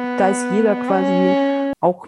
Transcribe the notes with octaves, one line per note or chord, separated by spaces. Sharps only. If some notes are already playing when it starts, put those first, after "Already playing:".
Already playing: B3
C#4